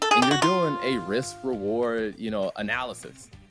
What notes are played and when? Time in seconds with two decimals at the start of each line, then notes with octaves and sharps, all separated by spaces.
0.02 A4
0.11 G#4
0.22 G4
0.31 F#4
0.42 F4